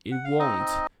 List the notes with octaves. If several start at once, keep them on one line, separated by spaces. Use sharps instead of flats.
F#5
F5
C4 D#4 D#5
C4